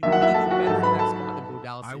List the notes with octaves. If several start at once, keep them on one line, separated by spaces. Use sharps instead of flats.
D#2 D#3 F#3 E5
F#5
E4 E5
A4 A5
F#4 F#5
G#2 F#3 A4 A5
B4 B5
A4 A5